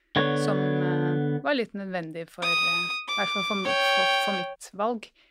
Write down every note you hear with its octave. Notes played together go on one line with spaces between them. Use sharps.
D3 B3 C#5
D#6
D6
C#5 G5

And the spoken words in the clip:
som eh, var litt nødvendig for eh, hvert fall for, for, for mitt valg